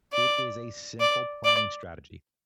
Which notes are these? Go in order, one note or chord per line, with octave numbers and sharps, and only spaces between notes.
D5
D5
D5